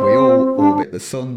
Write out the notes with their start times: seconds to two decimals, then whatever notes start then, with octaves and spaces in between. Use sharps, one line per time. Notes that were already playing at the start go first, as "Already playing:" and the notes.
Already playing: C4
0.55 D4